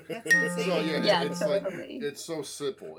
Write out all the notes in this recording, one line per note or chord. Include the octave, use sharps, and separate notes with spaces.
F3 A#6